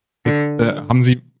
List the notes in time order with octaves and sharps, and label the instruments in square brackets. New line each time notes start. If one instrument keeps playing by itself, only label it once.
[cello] D3